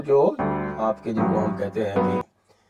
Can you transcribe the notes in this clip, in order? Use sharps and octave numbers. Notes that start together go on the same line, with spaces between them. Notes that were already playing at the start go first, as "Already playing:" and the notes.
D2 D3 G3
A1 G2 F#3
G2 F#3 B3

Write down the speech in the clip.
जो आपके जिनको हम कहते हैं कि